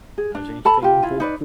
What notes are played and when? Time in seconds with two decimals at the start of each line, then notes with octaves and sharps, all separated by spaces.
0.18 G#4
0.35 D4
0.65 A4 A5 B5
0.82 F4 G4
1.02 E4 F4 G#5
1.20 D#4 B4 D5